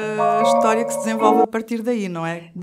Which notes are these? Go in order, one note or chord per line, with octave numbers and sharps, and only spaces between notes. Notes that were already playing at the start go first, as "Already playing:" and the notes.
D#3
D#5 F5 A#5 C#6 D6
A#3 C5 C#5
D5 A#5
A#3 C#4 E4 A4 A#4 F#5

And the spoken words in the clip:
história que se desenvolve a partir daí, não é?